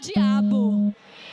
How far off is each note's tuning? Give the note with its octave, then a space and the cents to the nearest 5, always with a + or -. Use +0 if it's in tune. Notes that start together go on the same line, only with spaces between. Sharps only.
G#3 -15